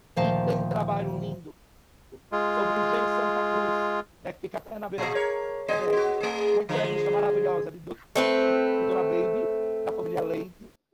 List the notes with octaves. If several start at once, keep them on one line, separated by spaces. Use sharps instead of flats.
D2 A#2 D#3 F3 F5 A5
G#3 F4
A#2 G#4
A#4 C#5
B3 G#4 D#5
B3 F#4
A3 G#4
D3 F3 G#3
A3 C4 B4